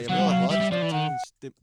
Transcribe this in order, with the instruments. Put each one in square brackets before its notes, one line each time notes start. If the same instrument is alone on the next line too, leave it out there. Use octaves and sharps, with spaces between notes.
[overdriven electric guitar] F#3 [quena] F#5
[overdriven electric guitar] G3
[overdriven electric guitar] F#3 [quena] F5
[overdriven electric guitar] G3 [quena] E5
[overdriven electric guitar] G3
[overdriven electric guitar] F3 [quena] D5
[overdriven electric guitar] E3
[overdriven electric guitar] D#3 [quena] F#5